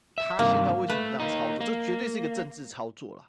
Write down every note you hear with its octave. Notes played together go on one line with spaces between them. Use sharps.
E5
G2 C3 D#3 A#3
A3 B4
A#3 D#4
A#3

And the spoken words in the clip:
他现在为什么这样操作？这绝对是一个政治操作了。